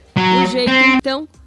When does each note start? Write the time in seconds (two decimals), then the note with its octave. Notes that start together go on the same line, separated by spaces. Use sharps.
0.17 F#3
0.68 C4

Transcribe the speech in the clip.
O jeito, então,